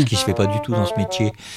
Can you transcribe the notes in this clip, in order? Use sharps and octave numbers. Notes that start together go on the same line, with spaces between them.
C4
A#2
D4
F3
A3
F#3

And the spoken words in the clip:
ce qui se fait pas du tout dans ce métier.